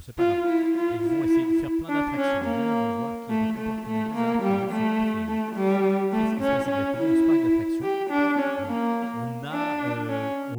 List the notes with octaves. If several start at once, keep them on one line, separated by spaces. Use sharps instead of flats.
F4
E4
F4
E4
D4
C#4
A#3
A3
A3
A3
A#3
G3
A3
A3
G3
A3
C#4
C#4
E4
G4
D4
C#4
A#3
D4
C#4